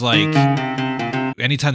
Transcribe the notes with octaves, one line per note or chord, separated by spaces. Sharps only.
D#3
C#3
C3
C3
A#2
C3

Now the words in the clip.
like anytime